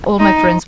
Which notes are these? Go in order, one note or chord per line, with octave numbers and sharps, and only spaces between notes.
D#4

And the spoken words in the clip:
all my friends